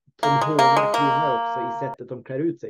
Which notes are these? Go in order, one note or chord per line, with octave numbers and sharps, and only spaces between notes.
A#3
G#3
A#3
G#3
A#3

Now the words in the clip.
de hånar kvinnor också i sättet de klär ut sig.